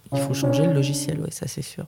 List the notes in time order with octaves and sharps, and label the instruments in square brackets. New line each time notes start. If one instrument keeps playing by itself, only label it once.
[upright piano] C#3 [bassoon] C#4
[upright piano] C#3
[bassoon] C#4 [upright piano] D4